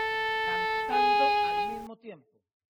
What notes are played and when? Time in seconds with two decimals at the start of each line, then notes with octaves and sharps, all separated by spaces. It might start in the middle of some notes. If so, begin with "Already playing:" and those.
Already playing: A4
0.91 G#4